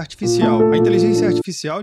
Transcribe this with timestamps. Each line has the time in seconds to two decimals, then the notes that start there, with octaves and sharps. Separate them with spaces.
0.23 A#2
0.41 A3
0.60 A4
0.79 A#2
0.97 F3
1.15 D4